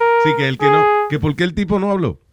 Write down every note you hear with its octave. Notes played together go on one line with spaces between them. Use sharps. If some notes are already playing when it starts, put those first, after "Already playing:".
Already playing: A#4
G#4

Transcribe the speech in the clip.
Sí, que el que no, que por qué el tipo no habló.